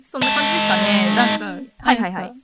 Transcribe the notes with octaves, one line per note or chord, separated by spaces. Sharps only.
G#3 A5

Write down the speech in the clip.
そんな感じですかね。なんか、はいはいはい。。